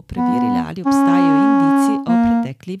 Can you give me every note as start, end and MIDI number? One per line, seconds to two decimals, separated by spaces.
0.17 0.60 59
0.86 2.02 61
2.08 2.42 58